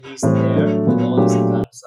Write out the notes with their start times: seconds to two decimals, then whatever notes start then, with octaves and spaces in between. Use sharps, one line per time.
0.22 A2 E3 G3 C4
0.55 F#3 A3 D4
0.87 A#2 F#3 B3
1.17 A#2 F#3 A3 D4 G4